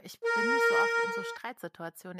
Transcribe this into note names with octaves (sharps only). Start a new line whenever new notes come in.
A#4